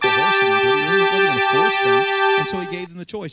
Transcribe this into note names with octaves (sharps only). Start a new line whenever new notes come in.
G4 G5 A5 D6